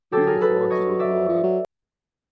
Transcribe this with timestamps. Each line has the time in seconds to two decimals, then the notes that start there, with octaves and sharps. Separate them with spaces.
0.12 F#3 G4 A4
0.27 G#4 A#4
0.41 A4 B4
0.70 C#5 D#5
0.99 D5 E5
1.29 F3
1.44 F#3